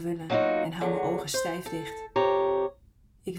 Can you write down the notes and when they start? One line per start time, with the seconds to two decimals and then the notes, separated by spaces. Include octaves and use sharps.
0.30 F#3 A#3 B3 D#4 F4 F#4
0.81 E2 D3 F#3
1.34 C5
1.66 A4
2.16 F2 C3 G4 C#5 A#5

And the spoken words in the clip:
willen, en hou mijn ogen stijf dicht. Ik